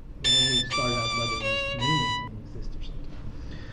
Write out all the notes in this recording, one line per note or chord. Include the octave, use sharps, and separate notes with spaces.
A6
D6
C#5
B5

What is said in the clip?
when we've started out whether this minimal thing exists or something.